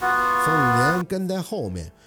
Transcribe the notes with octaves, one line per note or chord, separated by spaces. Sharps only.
B3 F4 F#4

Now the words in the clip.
凤年跟在后面，